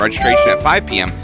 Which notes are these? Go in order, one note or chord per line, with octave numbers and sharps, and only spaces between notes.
G5
F#5
D5